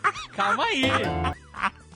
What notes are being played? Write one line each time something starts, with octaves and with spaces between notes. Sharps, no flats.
G2 B3 C4 E4
E2 D3 F4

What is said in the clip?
Calma aí.